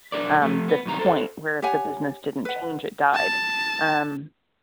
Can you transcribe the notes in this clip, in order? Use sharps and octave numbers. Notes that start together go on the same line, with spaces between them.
B1 D4 G#4 A#4 D5
F3 A3
B3
F#2 C3 D#3 A#5
A4 C5
G4 C#5 F#5 G#5
B4 F#5
A5